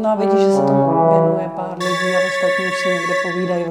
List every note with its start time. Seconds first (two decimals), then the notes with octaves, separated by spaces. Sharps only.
0.16 G3
0.54 C#3
0.85 E3
1.80 C#5 A6 B6